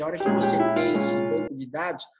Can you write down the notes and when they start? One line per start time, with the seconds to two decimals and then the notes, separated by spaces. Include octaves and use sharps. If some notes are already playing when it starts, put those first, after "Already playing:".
0.20 G4
0.25 A#2 G#3 C#4 G#4
0.43 G4
0.60 E4
0.76 F4
0.94 A#2 G#3 C#4